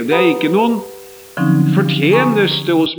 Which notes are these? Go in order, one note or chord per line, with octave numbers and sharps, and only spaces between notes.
G4 B4 F#5 A#5 B5 D#6
D3 F3 F#3 C4 C#4 D#4
G#5 A#5 C#6 D#6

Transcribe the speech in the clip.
Det er ikke noen fortjeneste hos